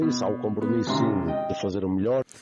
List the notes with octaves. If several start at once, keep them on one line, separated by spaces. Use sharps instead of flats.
B2
B3
G#1 G#2 C3 C#4 A#5 C6
D#5 G5